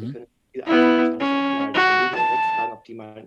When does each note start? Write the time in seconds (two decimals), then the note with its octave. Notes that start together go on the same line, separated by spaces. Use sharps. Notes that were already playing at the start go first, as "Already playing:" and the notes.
0.66 B3 E4
1.20 C#4
1.74 F#4
2.15 A5